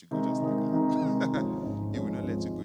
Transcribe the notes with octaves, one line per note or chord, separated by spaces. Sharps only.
C3 D#3 G#3 D#4
C3 D#3 G#3 D#4
C3 D#3 G#3 D#4
C3 D#3 G#3 D#4
G#1 G#2 F3 G#3 C#4
G#1 G#2 F3 G#3 C#4
G#1 G#2 F3 G#3 C#4
G#1 G#2 F3 G#3 C#4